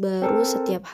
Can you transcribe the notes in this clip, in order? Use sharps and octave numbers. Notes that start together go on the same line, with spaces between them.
C4 A4 A#4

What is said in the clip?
baru setiap